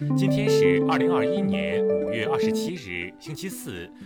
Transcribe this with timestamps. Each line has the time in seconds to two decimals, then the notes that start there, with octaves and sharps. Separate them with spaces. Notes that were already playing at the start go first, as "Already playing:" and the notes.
Already playing: D3
0.10 C4
0.28 D5
0.47 A4
0.65 C4
0.82 C4
1.00 A4
1.19 D5
1.36 G3
1.53 D5
1.72 A4
1.89 D5
2.07 D5
2.26 A4
2.43 A3